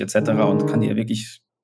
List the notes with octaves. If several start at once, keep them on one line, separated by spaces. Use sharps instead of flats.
D3 D#3 G#3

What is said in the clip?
etc. und kann dir wirklich